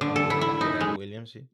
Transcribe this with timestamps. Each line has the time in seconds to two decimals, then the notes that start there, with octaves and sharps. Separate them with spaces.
0.01 D3
0.16 A4
0.30 E4
0.41 E4
0.61 D#4
0.80 G#3